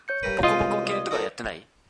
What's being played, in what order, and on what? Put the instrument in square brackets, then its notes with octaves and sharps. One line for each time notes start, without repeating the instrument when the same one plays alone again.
[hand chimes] C#5 G6 C#7
[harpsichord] G2 A#4 B4
[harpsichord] C2 B2 G#3 [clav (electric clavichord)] F4 D#5
[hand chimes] D5 D#6
[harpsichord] F#4 A4 A#4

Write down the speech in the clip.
ポコポコ系とかやってない？